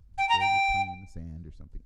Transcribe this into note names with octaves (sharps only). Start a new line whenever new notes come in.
G5
A#5
G5